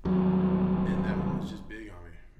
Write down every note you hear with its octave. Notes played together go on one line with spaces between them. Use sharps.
A1 D#2 F#3 G3